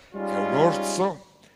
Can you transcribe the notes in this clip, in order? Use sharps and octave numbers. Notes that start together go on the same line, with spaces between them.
G3 G#3 C#4 D#4 F4